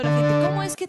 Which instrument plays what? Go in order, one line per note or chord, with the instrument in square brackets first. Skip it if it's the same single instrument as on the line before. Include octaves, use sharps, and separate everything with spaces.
[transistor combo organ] D3